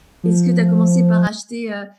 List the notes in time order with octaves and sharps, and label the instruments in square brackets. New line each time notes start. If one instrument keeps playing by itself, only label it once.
[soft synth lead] F3